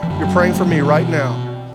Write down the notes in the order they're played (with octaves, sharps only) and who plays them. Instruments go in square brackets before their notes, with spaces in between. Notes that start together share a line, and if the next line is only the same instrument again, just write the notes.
[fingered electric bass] E3
F#2 D3
F#3
D3 A3
F#3
B2 E3